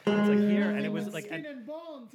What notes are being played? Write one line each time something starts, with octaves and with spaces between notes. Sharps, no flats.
G#3